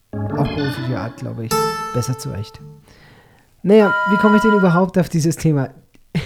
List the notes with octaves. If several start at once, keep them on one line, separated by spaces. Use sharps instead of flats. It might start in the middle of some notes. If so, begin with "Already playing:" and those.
G#2 G#3 C#4
D3 A3 A#3 C#4 D4
F#2 G#5 C6
D4 F#6 A6
E4
C#4
A4
D#5 B5 F6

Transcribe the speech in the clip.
auch beruflicher Art, glaube ich, besser zurecht. Naja, wie komme ich denn überhaupt auf dieses Thema?